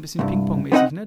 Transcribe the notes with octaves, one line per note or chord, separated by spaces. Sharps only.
C2 G2
B3 C4 D#4 D#5 F#5